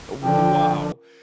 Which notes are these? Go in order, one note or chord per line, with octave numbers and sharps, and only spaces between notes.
D3 F3 G5